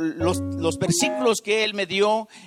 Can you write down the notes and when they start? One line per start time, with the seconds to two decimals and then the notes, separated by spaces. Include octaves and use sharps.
0.20 F#2 C#5
0.33 C#4
0.86 F4
1.00 C4 D#5 G#5